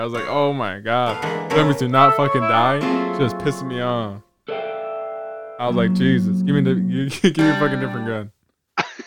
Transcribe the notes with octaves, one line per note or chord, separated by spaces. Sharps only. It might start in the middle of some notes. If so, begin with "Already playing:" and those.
C#5 F5
A3 B3 F5
D3 E3 G#3 A#3 D4
C3 A3 A#3 C#4 E4 A#4
E5
A4
C#5
E4
D4
F#3 A3 A#3 C4 F4 G#4
A4 B4 D5 E5 F5 G5
A#2 F#3
G3 D4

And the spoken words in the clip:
I was like, oh my god, zombies do not fucking die. She was pissing me off. I was like, Jesus, give me the, give me a fucking different gun.